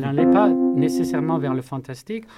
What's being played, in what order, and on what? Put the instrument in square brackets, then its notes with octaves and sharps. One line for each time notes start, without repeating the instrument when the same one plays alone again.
[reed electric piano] C4 F4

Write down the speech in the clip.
n'allait pas nécessairement vers le fantastique.